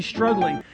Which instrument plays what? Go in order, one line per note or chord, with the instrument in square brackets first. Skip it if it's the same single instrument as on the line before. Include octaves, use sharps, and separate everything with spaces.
[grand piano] C2 A#2 F3 A3 D4
[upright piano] G#5
G5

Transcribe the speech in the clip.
struggling.